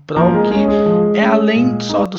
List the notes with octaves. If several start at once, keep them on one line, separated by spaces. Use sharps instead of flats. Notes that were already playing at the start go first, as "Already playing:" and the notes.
F3 A#3 A#4
G#3 G#4
G#3 C#4 G#4
G#3 G#4
F3
C#4
A#2
G#3 D#4